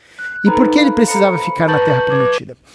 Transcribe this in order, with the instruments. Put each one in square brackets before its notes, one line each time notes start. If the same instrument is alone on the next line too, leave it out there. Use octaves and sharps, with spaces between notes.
[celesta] F#6
D#4 A4 B4 C5 A#5 B5
F5
A4 C5 F5 A#5 B5 C#7
B4 A5 C#6 G6 A6 F#7
B4 D6 G#6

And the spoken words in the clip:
E por que ele precisava ficar na terra prometida?